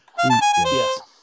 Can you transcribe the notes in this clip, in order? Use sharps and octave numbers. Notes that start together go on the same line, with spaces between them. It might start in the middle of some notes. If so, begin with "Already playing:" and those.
F5
A5
G#5
G#5
C5